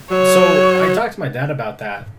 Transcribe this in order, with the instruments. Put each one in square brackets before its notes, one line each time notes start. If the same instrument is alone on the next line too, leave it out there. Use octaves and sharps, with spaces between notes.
[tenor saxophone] F#3 [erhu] C#5